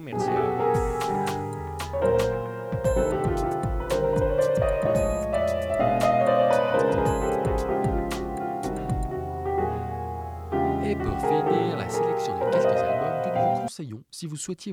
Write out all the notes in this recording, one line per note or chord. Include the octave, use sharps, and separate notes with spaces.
B2 F#3 G4 G#4
F#4 G#4
G4 A4
G#4 A#4
D3 G3
C#5
A#2 F#3 A#4 C5
C5
C3 D#3 F#3 A4 B4
G4 A4
F4 G4
F4 G4
B4
D3 G3 A#4 C5
A#4
B4
C5
C#5
C5 D5
C#5 D#5
A2 F3 G#3 C#5 D#5
D5 E5
E5
B2 G#3 D#5 F5
D#5 F5
C#5
C5 D5
D5
B4 C#5
B4
C#3 F3 G#3 A#4 C5
B4
G#4 A#4
G4 A4
F#4 G#4
C#3 F3 G#3 F4 G4
F4
F#4
F4
C3 D#3 G3 F#4
F#4
G4
A#2 F#3 F#4 G#4
C#3 E3 G#3 F4 G4
F#4
G#4 A#4
A#4
A#2 F#3 G4 A4
A4
G#4 A#4
B2 A#4 C5
G3 B4
A#4 C5
D#5 F5
D#5 F5
E5 F#5
B2 G3 F5 G5